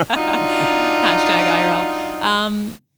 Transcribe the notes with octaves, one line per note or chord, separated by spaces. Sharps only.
F#3 D4 D#4 F4